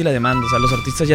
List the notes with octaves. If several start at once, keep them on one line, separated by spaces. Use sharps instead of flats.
E6
B5
D6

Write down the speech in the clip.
y la demanda. O sea, los artistas ya